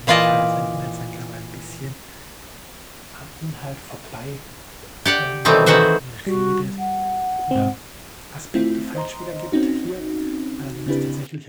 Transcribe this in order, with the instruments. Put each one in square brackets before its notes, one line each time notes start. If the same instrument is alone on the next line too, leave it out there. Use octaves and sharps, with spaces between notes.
[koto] A#2 E3 F4 D5 D#5 A5
G4 D5 F#5
B2 D#3 E3 G3 A3 C4
D#3 E3 F#4 C5 E5
[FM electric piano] G3 [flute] F#4
[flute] F#5
[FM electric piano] G#2 C4
A3 C4 E4 F4
C5 D#5 A#5 C6
C4 C#4 D#4 F#4
C#3 C4 D4 E4 G4 B4